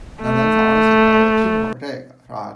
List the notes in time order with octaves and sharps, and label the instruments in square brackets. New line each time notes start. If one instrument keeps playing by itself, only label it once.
[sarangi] A3